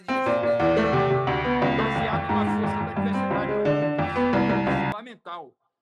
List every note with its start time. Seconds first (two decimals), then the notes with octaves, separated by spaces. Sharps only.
0.08 C4
0.26 A#2
0.43 A#2
0.60 E2
0.77 A3
0.93 C3
1.10 C3
1.27 D2
1.44 B3
1.62 C#2
1.78 A3
1.96 F2
2.13 F2
2.29 G#2
2.47 G#2
2.63 F2
2.80 F2
2.97 G2
3.14 C4
3.31 C#2
3.49 G#3
3.65 D3
3.82 D3
3.99 F2
4.16 B3
4.33 C2
4.50 C2
4.67 C#2